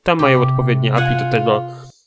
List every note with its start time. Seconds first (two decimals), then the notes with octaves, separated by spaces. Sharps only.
0.19 C3 G4
0.97 F4 F#5 G#5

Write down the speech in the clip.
Tam mają odpowiednie API do tego.